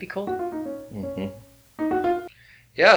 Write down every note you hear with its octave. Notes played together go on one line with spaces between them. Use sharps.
F#4
F4
D#4
C#4
C#4
D#4
F#4
F4